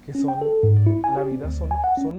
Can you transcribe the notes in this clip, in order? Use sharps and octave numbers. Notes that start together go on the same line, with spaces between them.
C#4
G5
A4
G#2
E4
G#5
G4
C4
D2
G#5
F#5
C#4